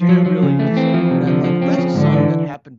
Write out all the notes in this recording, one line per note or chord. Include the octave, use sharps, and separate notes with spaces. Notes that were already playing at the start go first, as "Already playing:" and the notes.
Already playing: F3
F#3
F#3
C#3
E3 A3
C4
F3
C3
D3 F3
F3
C#3 C4
F3
G#2 D3
E3